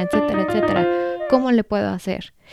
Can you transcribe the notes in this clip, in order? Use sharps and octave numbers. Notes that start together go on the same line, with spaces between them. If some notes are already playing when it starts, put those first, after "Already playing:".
Already playing: D5
D4
D#4
F4
D#5
D#4 D5
F4 C5
D#5
D5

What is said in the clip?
etcétera, etcétera. ¿Cómo le puedo hacer?